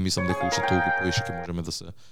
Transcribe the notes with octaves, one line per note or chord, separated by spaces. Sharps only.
C#5
G#4
F5
A#4
G5